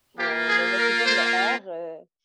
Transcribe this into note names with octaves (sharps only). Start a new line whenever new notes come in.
A#3 F4 G4
G#4
A#4
C5